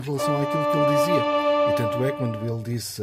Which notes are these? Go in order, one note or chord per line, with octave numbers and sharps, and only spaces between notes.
D4 D5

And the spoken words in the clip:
relação àquilo que ele dizia. E tanto é quando ele disse